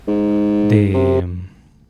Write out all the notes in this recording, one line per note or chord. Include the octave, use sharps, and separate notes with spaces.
G#2
C3